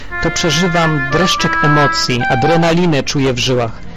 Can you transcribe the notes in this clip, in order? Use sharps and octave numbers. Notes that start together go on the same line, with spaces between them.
F4
D5
E4
G5
G5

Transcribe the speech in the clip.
to przeżywam dreszczyk emocji, adrenalinę czuję w żyłach.